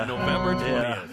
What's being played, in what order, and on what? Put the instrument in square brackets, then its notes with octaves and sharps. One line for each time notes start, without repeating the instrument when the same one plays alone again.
[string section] G1 B2 [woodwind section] F#3 [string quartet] F#5 C6 F#6